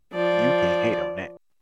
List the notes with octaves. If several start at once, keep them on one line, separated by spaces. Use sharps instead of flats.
F3 D5